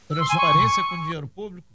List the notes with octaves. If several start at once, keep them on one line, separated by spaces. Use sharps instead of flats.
E6
C6
G#5
C#6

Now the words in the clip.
Transparência com dinheiro público?